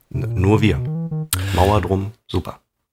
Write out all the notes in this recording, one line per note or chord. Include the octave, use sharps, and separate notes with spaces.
C3
A2
A#2
C#3
C3
B2
D#3
E3
D#3
F#2
G2
E2
F2